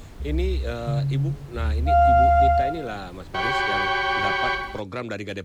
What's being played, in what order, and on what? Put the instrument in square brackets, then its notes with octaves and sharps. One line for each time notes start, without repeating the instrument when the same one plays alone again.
[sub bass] C2
C#3
D2
[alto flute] F5
[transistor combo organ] F#4 G4 C#5 G5 B5 C#6